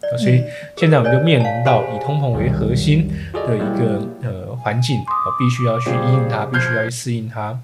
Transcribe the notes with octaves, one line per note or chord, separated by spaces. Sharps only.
D5
G#4 A#4
C#5 D5 G#5
F5 A5
G4 G#4 C5 F5 G#5 B5
C2 F2 D#3 F#3 G3
F4 F#4 G#4 A4 D5 D#5
F#3 G3 A#3 E4 G4
G#5
C6 D6 D#6
C#3 G3 C4 F4 G#4
F3 F6 G6 G#6 C7